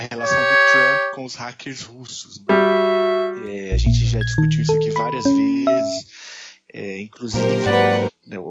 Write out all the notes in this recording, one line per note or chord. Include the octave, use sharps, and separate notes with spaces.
G4 C#5
G3 F#4 E5
A#1
A#2
G#6
D#3
A4
B5
C#4
E5
A#2 F#3 G4 A#4 C5
G#2 F#3 A#3 B4 D5 F#5